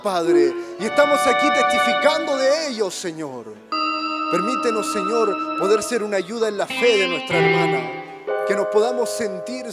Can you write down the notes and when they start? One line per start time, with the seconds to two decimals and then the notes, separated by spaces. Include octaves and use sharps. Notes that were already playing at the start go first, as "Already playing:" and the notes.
0.24 F4
0.84 D5 F#5
3.72 D#4 D#6 E6
6.70 C4
7.31 E3 F#4 G4
8.27 G#4 C5 D#5 G5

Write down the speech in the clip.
Padre. Y estamos aquí testificando de ello, Señor. Permítenos, Señor, poder ser una ayuda en la fe de nuestra hermana. que nos podamos sentir,